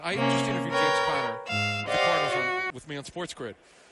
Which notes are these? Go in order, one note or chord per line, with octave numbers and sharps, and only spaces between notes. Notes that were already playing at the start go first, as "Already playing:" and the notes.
C3 A#3 C#4
A#4 B4 C#5 G5 A#5
G#2 F5 E6
G4 C5 D5 D#5 F5 F#5
F#4